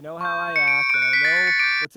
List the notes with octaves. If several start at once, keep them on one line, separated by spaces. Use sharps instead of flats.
C#6 G6
C#7
D7
C#6 F#6 D7
C#7
B6
A6
A6
C#7
D6 G6 D7